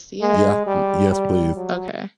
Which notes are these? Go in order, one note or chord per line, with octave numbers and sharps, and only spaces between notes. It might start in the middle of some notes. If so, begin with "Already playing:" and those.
G#3
G3
G3
F#3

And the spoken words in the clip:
see it. Yeah, yes, please. Okay.